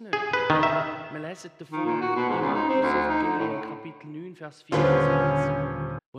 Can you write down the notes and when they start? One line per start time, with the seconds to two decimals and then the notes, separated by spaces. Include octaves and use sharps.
0.13 G#4
0.33 B4
0.50 D#3
0.63 E5
1.72 D#3
1.85 A#2
2.01 F#4
2.16 B2
2.29 G#2
2.41 C#2
2.54 D#4
2.69 C4
2.82 D2
3.09 D#4
3.24 D3
3.39 A2
4.72 D#1 D3 C#4 F4 B4 C5